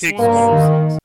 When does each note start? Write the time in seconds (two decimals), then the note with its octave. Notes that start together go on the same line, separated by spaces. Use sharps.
0.18 G2 A#3
0.51 D#3